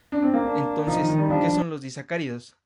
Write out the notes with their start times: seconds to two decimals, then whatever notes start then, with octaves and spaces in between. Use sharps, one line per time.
0.12 D4
0.22 C4
0.34 A#3
0.44 D4
0.87 F3 D#4
0.97 D#3
1.08 D#3
1.18 G3
1.29 F3 D4